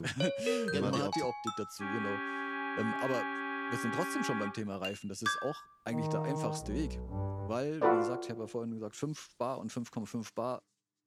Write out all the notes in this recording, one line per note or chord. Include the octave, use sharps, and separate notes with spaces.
C#5
A#4
G6
C#6
G#5
E6
C#4 G4 G#5
F7
D6 G6 G#6
D#3
B1
G2
F4 F#4 A4 B4 D5